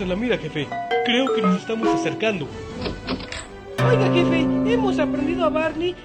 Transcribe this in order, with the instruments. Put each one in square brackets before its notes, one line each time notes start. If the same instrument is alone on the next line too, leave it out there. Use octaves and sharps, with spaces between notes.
[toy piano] F5
[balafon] A#4 [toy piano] F#5
[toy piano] A4 E6
[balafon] F#3
E4 G#4 F5 B5
[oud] C3 F#3 G3